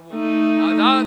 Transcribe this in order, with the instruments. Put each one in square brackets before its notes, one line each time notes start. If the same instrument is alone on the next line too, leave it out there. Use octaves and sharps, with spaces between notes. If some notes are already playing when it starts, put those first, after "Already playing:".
[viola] A3 D#4